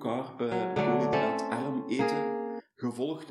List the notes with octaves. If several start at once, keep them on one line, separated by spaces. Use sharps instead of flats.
F#3
D3 F#3 A3 D4
C4 C#4 A4 E5
A#3 G#4 A#4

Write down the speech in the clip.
carb, eh, koolhydraatarm eten gevolgd.